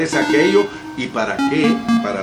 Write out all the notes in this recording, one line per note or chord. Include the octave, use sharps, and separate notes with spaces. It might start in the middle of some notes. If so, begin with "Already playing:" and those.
D#4
D4
D#4
C#4
A#3
A#3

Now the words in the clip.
es aquello y para qué, para